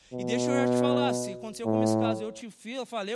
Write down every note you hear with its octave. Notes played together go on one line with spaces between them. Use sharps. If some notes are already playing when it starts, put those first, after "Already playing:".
B2
A2